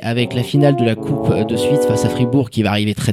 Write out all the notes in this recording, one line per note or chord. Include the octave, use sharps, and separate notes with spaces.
F#2 C3
F4
A2 C#3
B3 D4 F#4 G#4 B4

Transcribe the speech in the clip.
Avec la finale de la Coupe de suite face à Fribourg qui va arriver très